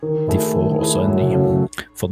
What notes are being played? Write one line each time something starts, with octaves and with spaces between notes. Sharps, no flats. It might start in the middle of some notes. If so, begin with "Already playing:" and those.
D#3
A3 E4 G#4
D#3
A3 E4 G#4
F#2
C#3 F#3 A3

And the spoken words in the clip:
de får også en ny. For